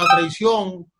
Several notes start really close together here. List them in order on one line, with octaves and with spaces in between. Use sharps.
D#6 E6 G5